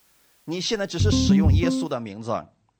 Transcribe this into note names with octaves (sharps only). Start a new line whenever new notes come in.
F#1
D#1 C4
G3
C2 F#2
C4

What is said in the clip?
你现在只是使用耶稣的名字。